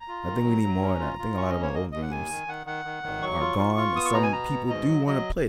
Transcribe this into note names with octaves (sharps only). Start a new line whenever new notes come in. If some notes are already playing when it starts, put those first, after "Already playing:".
Already playing: A#5
F4
D#3
F#3
F#3
C#4
F4
F4
C#4 C#6
D#5
A#3
C#5
D#2 D#5
D#2 D#5
F#5
D#3 G#5
D#3
D#3 F#5
D#3 F#5
D#3
D#3
F#3 C#6
F4
F4
F4
B3 D#6
C#6
B2 A#5
G#5
B3 A#5
B2
G#2 D#5
F#3
F#3 D#5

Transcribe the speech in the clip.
I think we need more of that. I think a lot of our old games uh, are gone. Some people do want to play.